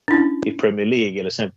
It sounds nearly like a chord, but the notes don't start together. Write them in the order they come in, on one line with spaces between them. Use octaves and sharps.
D4 E4 C#4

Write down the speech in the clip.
i Premier League eller